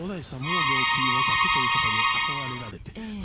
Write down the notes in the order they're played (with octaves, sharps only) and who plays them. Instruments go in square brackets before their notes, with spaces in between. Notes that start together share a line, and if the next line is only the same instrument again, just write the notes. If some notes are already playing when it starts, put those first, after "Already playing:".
[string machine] A#5 C6 C#6 D#6